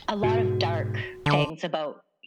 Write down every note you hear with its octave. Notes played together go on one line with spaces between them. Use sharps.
G#2 B2 F#4
D3 A5 C6 D6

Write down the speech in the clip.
a lot of dark things about